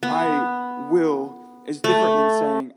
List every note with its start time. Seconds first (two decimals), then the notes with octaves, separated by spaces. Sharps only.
0.03 B3
1.84 A3